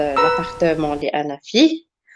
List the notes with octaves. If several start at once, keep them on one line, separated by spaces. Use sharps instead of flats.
B4 A#5 E6